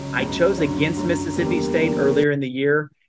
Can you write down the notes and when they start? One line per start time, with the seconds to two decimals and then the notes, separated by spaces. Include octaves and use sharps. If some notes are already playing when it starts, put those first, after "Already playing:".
Already playing: C#2 C#3 F#3
0.19 C#2 C#3 F#3
0.57 F#2 D3 F#3
0.97 F#2 D3 F#3
1.36 E2 D3 G3 A#3
1.75 E2 D3 G3 A#3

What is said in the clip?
I chose against Mississippi State earlier in the year,